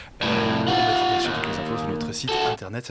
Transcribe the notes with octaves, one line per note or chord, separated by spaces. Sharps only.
C2 A2
F4 F#5
D#2
F#4 A4